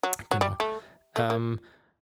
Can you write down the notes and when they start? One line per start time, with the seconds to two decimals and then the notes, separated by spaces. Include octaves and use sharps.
0.03 F#3
0.31 F#3
0.41 G3
0.60 A3
1.16 A3
1.30 A#3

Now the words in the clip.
Genau. Ähm,